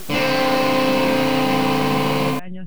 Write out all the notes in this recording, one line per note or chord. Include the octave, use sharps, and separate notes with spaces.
D3 C4